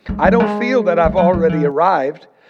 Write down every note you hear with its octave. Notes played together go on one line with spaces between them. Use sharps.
G#3
F#3
G#3
G#3
F#3
F#3
E3